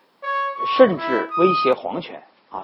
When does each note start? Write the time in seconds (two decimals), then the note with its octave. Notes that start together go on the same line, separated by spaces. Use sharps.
0.23 C#5
0.55 C#6
0.97 E4
1.31 D#6